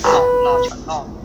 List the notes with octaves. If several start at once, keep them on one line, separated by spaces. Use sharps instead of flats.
B4